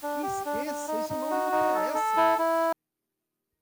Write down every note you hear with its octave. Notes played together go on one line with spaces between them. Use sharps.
D4
G4
D4
D4
D#4
D#4
F#4
D#4
A4
A4
E4
E4